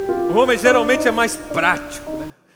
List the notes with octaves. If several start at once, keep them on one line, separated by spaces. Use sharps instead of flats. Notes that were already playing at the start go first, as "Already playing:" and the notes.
Already playing: G4
F4
D4
D#4
D4
D#4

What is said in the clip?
o homem geralmente é mais prático, né?